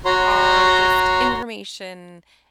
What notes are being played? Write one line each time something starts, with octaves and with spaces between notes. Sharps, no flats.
F#4 C#5 A#5 C6